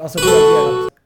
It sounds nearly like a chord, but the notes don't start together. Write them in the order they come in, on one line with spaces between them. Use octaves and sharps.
B4 F#4 A4